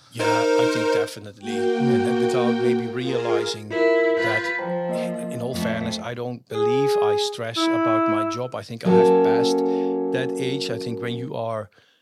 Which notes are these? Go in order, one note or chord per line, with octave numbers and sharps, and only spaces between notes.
D#4 A#4 C5
A#3 F#4 G5
F4 G#4 A#4
E4 F4 A#4
F4 B4 G6
F3 C5 G5 A#5
A#3 D#5
F2 A3
G#4
E4
F#3 A#3 C#4 A4